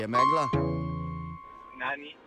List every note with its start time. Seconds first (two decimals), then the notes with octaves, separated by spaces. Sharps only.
0.15 C6 C#6
0.53 E2 C#3 E3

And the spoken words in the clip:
Je megla? Ne, ni.